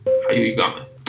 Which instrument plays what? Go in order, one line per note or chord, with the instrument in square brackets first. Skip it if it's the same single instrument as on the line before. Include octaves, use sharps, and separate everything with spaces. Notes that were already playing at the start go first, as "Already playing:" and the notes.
[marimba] C5